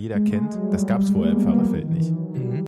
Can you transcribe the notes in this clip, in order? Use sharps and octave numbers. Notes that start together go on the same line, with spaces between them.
G#3
A3
G#3
F#3
G3
F#3
G3
F#3
G3
G#3
A#3
B3
A#3
F3
D#3
E3
E3
F#3
G3